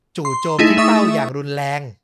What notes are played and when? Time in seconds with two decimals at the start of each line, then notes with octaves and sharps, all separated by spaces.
0.25 C6
0.59 A3 D#4 E4 G#4
0.77 A3 E5 C#6 D#6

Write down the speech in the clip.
จู่โจมที่เป้าอย่างรุนแรง